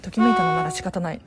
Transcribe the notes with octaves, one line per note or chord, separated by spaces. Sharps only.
F#4